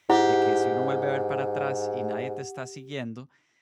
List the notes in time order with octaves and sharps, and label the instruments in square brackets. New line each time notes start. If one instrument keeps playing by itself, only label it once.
[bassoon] G#2 [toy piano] E4 [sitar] G4 [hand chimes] F#5